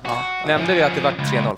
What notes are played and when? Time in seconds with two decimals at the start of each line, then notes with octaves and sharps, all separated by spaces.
0.05 F#4
0.57 F3 C#4
1.19 C#2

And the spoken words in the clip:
Ja. Nämnde vi att det var 3-0